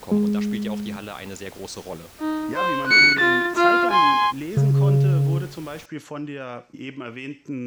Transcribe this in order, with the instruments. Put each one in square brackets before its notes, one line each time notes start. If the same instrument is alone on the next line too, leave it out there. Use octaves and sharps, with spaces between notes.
[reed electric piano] G#3
[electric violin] D#4
C5
F#6 C#7
F4 A6
F4 F5
G#5 C6
[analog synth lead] C#3